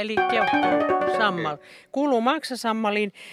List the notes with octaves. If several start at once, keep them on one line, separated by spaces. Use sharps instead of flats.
F#4 G5
F#5
C#5
G5
G#5
D4 G5
F#5
D4 D5
D#5
F#4 C#5
D5
F#4
C#5